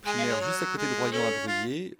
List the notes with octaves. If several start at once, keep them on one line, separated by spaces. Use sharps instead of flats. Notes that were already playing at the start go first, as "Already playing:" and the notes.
G#3 G#5
F5
C#5
F#3
G#3
C#4 A4
F4